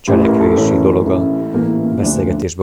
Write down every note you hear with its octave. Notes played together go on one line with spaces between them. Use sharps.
A1 A2 E3 G4
A#4
A4
A1 A2 E3 C#4
A1 A2 E3
A1 A2 E3 A#3
D2 D3 F3 D4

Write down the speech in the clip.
cselekvési dolog a beszélgetésbe,